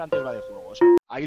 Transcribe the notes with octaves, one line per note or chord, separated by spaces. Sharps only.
C5
F4